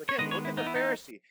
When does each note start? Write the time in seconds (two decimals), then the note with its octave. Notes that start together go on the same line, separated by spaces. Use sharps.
0.09 C#5
0.18 D#3 G#3 B3 D#5
0.31 C#5
0.45 E4
0.57 E3 B3 D#4
0.66 E4
0.75 D#4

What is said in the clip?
Again, look at the Pharisee.